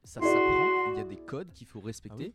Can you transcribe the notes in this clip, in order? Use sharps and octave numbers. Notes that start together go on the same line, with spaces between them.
E4 F#4 G#4 D5 C6